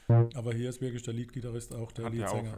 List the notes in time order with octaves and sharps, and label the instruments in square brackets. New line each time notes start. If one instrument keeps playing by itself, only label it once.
[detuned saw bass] A#2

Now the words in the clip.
Aber hier ist wirklich der Leadgitarrist auch der Hat Leadsänger.